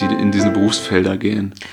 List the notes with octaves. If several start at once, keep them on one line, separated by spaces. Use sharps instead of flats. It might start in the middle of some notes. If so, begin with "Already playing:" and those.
Already playing: C4
E4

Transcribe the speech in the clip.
die in diesen Berufsfelder gehen.